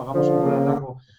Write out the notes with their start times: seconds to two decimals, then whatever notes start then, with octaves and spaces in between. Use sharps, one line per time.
0.14 D3 F3
0.43 C#3 A#3